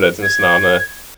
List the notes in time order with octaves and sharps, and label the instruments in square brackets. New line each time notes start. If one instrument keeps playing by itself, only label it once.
[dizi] G#6